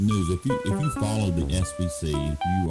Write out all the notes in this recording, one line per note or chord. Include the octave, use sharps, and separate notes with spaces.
D6
B4
G3
E6
C#4
C#2
D5
E4
G5